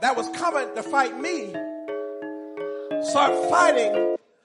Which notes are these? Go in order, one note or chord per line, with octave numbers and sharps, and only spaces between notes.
E4 F#5
G#4 C#5
E4
G#4 C#5
D#4 E5
G#4 C#5
D#4
G#4 C#5
D4 D#5
E5
F4 A4 C5 F#5
F5
D4 D#5
D#5
F4 A4 C5